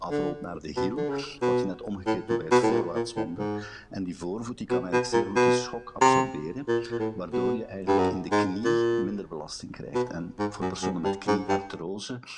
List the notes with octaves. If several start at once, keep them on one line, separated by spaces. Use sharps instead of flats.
D3
B2
D3
C#3
B2
A2
A#2
B2
A2
A#2
A#2
A2
G#2
B2
B2
A#2
B2
C3
A#2
A#2
A2
B2
G2
F#2
G#2
A#2
B2
G#2
F#2
F#2
G2
G#2
G2